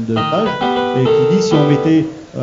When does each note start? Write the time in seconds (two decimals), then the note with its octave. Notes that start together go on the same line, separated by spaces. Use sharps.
0.16 D#3 D#5
0.46 B4
0.61 G3 B3
0.76 B4
1.05 D#3 A4
1.51 G3 B3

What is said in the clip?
de pages et qui dit si on mettait